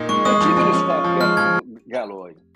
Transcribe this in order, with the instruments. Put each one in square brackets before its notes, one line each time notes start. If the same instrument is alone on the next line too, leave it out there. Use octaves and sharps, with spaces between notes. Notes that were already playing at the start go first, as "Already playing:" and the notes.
Already playing: [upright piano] A#2 D#4
[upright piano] G#3 [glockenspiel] C#6
[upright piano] G#3 [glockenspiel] D#6
[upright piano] F3
G#3
C#4
F4
F3
[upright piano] G#3 [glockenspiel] F6
[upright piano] F3 [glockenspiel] G#6